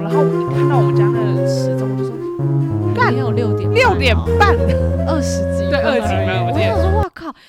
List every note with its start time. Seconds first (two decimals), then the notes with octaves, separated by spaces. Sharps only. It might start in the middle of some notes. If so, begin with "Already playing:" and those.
Already playing: E3
0.11 G4
0.31 F4
0.47 C3
0.52 C#3 F4
0.73 C#3 F4
0.93 C#3 F4
1.14 C3 F4
1.36 C#5
1.56 C5
1.77 G4
1.98 G4
2.12 E4
2.18 F4
2.39 C#3 E4
2.60 E4
2.70 G#2
2.81 F4
2.96 A#4
3.01 A#2 G#4
3.26 A#2
3.33 G#2
3.63 G#2
3.84 F2
3.95 F2
4.05 E2
4.26 E2 A#4
4.34 F2
4.43 E2 A#4
4.57 E2 C#5
4.67 C5
4.80 E2
4.89 F2 C#5
4.97 E5
5.06 C#5
6.02 F2 F5
6.12 G2 E5
6.33 A#2 F5
6.54 G2 E5
6.75 E2 C#5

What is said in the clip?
然后我一看到我们家那时钟，我就说，还没有六点六点半，二十几对二十几分。我想说，哇靠，